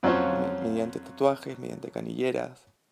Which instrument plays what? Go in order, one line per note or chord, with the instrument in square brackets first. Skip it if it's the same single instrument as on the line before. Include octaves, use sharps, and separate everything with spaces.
[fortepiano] F2 F#3 C#4 F4 C5 C#5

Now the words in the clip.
mediante tatuajes, mediante canilleras,